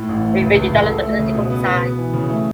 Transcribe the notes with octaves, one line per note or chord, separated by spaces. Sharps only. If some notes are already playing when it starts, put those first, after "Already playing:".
Already playing: A2
A1
A3
C#2
C#2
C#2
A4
A3
C#3
B2
B3
B2
B3
E3
C#3
A3